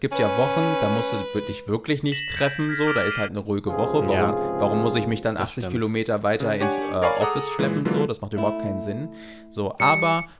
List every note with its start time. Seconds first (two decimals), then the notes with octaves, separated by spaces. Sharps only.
0.12 C#4 B4
2.12 A#6 B6 E7 F#7
2.36 G6 G#6 C#7 D7
2.69 F6 G#6 A#6 B6
2.87 D6 F6 A6 D7 F7
3.10 C7 D#7 G7
3.68 C#2 G#2 C3 F3 F4 G#4
6.40 C#3
6.60 D4 G4 C#5 F#5 G#5
7.02 A#4 C#5 D5 F5 G#5 B5
7.20 G#4 A4 F#5 A#5 D6 D#6
7.58 A#2 E3 G#3
7.85 D3 E3 F#3 G#3 A#3 F4
8.36 A3 E4
9.80 G3 C#7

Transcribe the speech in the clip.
gibt ja Wochen, da musst du dich wirklich nicht treffen, so, da ist halt eine ruhige Woche. Warum, ja. warum muss ich mich dann 80 stimmt. Kilometer weiter ins äh, Office schleppen, so? Das macht überhaupt keinen Sinn. So, aber